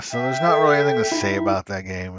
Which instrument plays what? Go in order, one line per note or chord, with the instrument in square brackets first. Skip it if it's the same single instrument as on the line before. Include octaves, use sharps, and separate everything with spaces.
[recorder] E5 [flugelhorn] G5
[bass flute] A4
[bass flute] D#4 [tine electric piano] E4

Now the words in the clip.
So there's not really anything to say about that game.